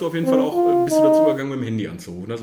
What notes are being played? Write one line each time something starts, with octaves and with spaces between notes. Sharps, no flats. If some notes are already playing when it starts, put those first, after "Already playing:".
C4
F4
D#4